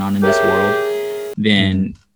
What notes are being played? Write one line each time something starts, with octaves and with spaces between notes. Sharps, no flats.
G4 G#4 A#4 C#5 E5